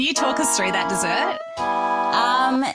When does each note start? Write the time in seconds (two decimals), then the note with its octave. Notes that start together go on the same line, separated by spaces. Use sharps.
0.15 A#3 C#4 E4 D#5
0.39 A#5
0.62 B5
1.22 D#5
1.39 E5
1.57 G3 B3 E4 G#5
2.29 G5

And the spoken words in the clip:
you talk us through that dessert? Um,